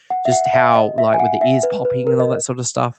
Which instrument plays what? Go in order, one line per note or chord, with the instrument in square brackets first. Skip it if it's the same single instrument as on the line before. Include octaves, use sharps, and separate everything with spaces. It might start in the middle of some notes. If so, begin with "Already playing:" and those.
[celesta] F#5
E5
F#5
F#5
E5
D#5
E5
G#5
F#5
E5
B4
B4
A#4
D#5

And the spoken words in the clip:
just how like with the ears popping and all that sort of stuff.